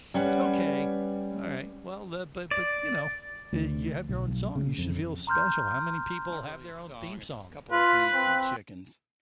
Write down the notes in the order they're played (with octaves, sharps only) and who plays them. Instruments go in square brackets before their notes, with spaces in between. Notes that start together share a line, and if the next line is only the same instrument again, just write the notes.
[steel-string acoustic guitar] G3 C#4 B4 F#5
[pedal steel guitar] D5
[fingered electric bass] D2
B1
C#3
F2
[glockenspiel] A#5 C6 F6 G6
[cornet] F4 [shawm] B4
[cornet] C4